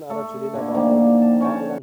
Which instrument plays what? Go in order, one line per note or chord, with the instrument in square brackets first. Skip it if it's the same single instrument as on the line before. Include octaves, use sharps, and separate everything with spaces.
[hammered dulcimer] A3 A4
A#2 D3 E4
D3 D#3 F3 A#3
A5
C#4 C#5 G5 A5